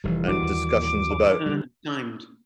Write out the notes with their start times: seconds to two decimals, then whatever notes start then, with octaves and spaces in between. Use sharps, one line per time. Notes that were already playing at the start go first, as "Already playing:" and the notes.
0.04 F1 D#3 E3 G3
0.28 G1 E3 D4 F#4 D6
0.42 D#2
1.46 D3 G3